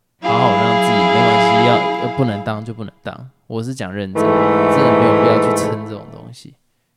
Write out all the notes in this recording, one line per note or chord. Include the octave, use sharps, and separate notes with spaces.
F#3 E4 G#4 F5
G#2 E3 A3